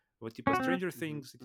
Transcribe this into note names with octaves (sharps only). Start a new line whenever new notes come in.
C#4
F#4
C4